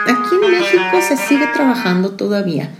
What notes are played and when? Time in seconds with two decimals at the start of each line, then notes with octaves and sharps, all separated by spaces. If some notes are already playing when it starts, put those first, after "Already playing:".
Already playing: G#3
0.42 A3
0.59 G3
0.76 F#3
0.93 G3
1.17 G3
1.26 A3
1.34 A#3
1.76 A3